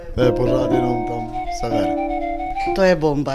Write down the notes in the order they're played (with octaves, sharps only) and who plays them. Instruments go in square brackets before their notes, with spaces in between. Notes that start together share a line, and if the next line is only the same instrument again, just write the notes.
[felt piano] D#4 F4 [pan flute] C5
[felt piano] D4 E4
E4
[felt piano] D#4 F4 [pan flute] F#5
[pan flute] F#5
F5
F#5
[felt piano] D4 E4 [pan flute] F#5
[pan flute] F#5
G5
F#5
F5
F#5
G5
[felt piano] F4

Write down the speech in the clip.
To je pořád jenom tam sever. To je bomba.